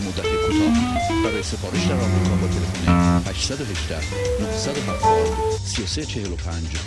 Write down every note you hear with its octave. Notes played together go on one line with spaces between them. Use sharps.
A4
D#4
A#3
B3
F5
E4
A#4
F#2 F3
F2
B4
A3
G3
D5
A3
F#2
A4